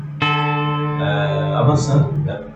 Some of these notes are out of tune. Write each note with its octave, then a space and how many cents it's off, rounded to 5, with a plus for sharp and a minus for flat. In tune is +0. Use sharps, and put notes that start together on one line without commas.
D3 +20 A4 -15